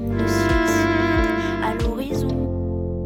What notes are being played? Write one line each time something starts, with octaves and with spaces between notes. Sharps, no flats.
E4 F4